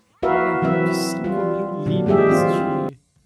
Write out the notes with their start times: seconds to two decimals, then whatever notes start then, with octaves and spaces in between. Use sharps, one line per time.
0.23 E4 F#4 A#4 B4 E5 F5
0.62 E3 F#3 C4 B4 E5
1.24 G3 F4
1.86 A#2 D3 F#3 D4
2.06 G3 G#3 G4 G#4 E5
2.28 E3 C4 F4